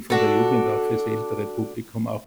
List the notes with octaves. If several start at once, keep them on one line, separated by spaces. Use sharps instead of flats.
D4 F#4 A4